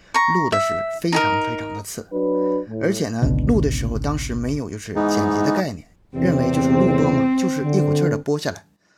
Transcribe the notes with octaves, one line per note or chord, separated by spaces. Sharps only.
A#5 C#6
E5
D#4 G#4 A#4
F#3 D4 B4
A2
G#1 C#2 B2 D3
G#2 E3 B3 D#4
E2 A2 C3 C4
D3